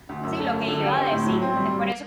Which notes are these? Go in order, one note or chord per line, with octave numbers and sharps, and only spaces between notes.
D2
F#2
A3
F#2
D3
G4
C4
A2
F#3
C4
G3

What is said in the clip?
sí, lo que iba Sí. a decir. Es por eso